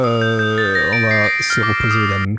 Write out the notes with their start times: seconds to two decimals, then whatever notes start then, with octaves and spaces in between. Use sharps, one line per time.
0.04 D#6
0.21 G6
0.39 G6
0.58 A6
0.75 A#6
0.93 D7
1.11 C7
1.24 A#6
1.50 F6
1.63 D6
1.91 D#6